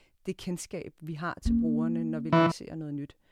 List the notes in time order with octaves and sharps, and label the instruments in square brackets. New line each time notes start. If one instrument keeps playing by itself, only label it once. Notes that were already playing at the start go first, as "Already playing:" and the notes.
[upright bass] A#3 C#4
[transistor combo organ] E3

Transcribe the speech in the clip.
det kendskab, vi har til brugerne, når vi lancerer noget nyt.